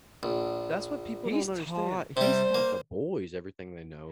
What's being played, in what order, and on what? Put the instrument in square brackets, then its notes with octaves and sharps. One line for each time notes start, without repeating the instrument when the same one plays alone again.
[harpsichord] A#1
[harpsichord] C3 G3 [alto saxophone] C5
[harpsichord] A#3